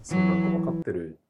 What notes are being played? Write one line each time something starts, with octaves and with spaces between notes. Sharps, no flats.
E3 F#3